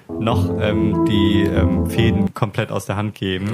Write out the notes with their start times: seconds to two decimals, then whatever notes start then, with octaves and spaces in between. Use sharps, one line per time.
0.09 E2
0.30 F2 A3
0.51 A3
0.71 E2 E4
0.93 E4
1.13 F2 E4
1.34 E4
1.55 E2 C4
1.76 A3
1.96 F2 G3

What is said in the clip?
noch ähm, die ähm, Fäden komplett aus der Hand geben.